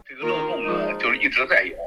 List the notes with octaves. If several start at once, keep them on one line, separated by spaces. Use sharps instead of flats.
D#3 A#3 F4 A#4
F3 G#3 D#4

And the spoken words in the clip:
这个漏洞呢，就是一直在有。